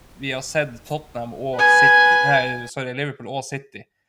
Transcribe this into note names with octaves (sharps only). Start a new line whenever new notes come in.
B4 G#5